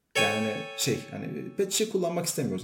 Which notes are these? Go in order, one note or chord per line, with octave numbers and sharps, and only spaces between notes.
A4 C#5 G5 G#5